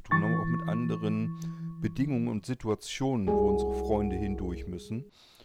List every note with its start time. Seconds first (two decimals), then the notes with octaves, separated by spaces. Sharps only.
0.11 E3 C#6 A6
3.27 C2 G3 G#3 F#4 G#4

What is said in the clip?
tun haben, auch mit anderen Bedingungen und Situationen, wo unsere Freunde hindurch müssen.